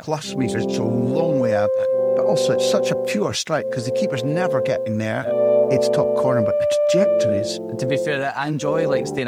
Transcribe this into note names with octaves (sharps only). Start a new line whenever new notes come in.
F2 C3 G3
C5
B2 G3
B2 A3 C5
B2 A3 D5
D5
A2 F3 A3
C5
D2 D3 G3 C5